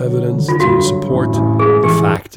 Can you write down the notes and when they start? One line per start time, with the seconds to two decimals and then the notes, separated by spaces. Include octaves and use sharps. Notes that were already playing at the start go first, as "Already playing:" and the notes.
Already playing: D3 F#3
0.10 F#3
0.35 D3
0.49 F4
0.60 G2 F#4
0.84 F#3
1.09 A1
1.34 A1
1.59 G#3 G#4
1.83 E3 G4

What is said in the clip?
evidence to support the fact